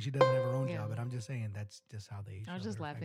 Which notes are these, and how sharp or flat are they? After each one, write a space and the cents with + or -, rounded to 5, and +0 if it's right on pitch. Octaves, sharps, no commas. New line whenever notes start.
C5 +0